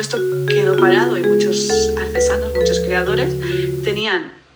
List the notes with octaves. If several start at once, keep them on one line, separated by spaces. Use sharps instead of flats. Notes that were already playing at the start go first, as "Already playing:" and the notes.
Already playing: C#3
F#4
C#3
G#4
F#4
B3 F4
G#3 G#4
D2 A4
D2 B4
B4
F3 A4
C#3 F#4
F4
C#3 F#4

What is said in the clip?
esto quedó parado y muchos artesanos, muchos creadores tenían